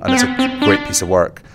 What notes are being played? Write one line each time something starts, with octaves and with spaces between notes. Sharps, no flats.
C4
B3
C4
D4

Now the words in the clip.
and it's a great piece of work.